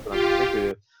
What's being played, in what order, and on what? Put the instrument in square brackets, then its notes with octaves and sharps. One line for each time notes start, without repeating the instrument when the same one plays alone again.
[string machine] F4 G4